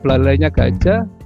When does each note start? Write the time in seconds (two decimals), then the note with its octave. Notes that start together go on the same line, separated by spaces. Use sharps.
0.09 F2
0.57 F#2
0.81 F#2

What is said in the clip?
belalainya gajah